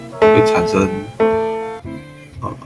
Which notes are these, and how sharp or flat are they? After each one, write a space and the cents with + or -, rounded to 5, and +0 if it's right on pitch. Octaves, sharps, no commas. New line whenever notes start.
A3 -20
A3 +20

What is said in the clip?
会产生，呃，